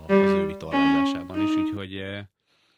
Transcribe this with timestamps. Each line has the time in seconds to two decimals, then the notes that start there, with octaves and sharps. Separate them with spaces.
0.10 G3
0.72 C#4
1.35 D#4